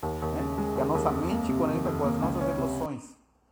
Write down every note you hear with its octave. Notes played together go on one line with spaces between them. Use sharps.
D#2
D#2
C#3
G#3
D#2
D#2
F2
A#3
C3
D#3
F2
A#3
C#2
C#4
C3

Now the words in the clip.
Né? Que a nossa mente conecta com as nossas emoções.